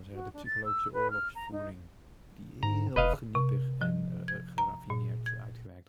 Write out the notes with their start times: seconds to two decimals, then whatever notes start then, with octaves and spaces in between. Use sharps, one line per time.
0.13 F#4
0.33 D4
0.45 A6
0.64 E6
0.93 B4
1.10 F6
1.35 A#5
1.52 D#4
2.63 G#2 A#5
2.96 F1 B4 D#5 F5
3.35 C3
3.81 F3
4.28 G#6
4.58 A#5
4.90 A#2
5.26 G#6